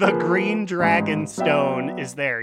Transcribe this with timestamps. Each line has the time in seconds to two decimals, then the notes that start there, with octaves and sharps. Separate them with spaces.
0.03 F3 A#3 G#4 B4
0.79 A1 G#2
1.38 F#3 B3 D5 E5 G5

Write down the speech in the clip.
the green dragon stone is there.